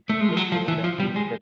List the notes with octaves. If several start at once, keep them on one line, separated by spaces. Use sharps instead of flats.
A3
G#3
F3
F#3
F3
E3
F3
G3
G#3